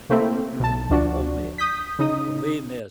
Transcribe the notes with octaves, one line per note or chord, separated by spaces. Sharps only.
C3 A3 A#3 C4 E4
B1 A5
D2 F3 D4 F#4
D#6 G6 B6
C#3 D#4 D#6